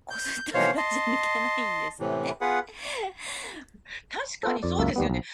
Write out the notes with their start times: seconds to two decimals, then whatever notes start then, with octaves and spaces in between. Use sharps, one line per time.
0.10 G6
0.54 B2 D#3 E3 C5 C#5 F5
0.77 D#5 A5 C6
1.99 A2 C3 E3
2.41 B3 F4 G#4 B4 F#5
4.43 B3 F4 A4
4.63 F2 D5
4.79 C#2 F#2 A#3 E5
4.96 D#2 G3 B3
5.10 B1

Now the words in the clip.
こすったぐらいじゃ抜けないんですよね。確かにそうですよね。